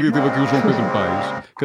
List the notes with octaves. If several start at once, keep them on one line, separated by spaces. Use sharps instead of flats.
A#2 C#3 G3 G#3 A#3 C4